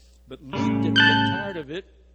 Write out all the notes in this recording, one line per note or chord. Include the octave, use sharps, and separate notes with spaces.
A2 C#3 G3
A5 F#6 G6